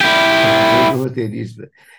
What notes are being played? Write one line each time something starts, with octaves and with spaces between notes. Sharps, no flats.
E4 G4